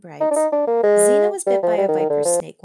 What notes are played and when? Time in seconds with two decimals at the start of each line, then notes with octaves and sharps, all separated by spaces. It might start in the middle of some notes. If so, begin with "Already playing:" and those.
0.20 D#4
0.31 D4
0.36 D#4
0.52 D4
0.67 A#3
0.83 G#3
1.47 G3
1.63 F3
1.78 G3
1.88 D#3
2.00 D#3
2.10 D3
2.25 F3